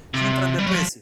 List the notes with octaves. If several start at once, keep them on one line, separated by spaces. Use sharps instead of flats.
C3
G3
F#3
F3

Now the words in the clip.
Și intră în depresie.